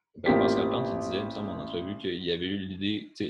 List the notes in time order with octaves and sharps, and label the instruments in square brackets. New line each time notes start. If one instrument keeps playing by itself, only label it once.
[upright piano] A1 A#3 C4 F4 G4 B6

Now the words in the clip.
ben, Pascal Plante, il disait, il me semble, en entrevue, qu'il y avait eu l'idée,